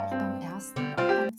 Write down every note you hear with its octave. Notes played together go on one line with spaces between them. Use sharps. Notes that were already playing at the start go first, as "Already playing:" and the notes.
Already playing: G2
C4
D3 G3
G3 C4 F4
G4